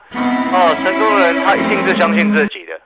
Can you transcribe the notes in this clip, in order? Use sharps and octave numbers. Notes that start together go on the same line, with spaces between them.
B3 C4 D#4 E4
C#4 E4
F3 G3 A3 A#3 C4 C#4
G#3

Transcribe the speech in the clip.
好哦，成功的人他一定是相信自己的。